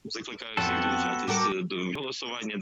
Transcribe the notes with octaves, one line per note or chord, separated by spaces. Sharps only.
F2 F3 B3 F#4 A4 G5 A5
G3 F#4 G4 A4 A#4 D5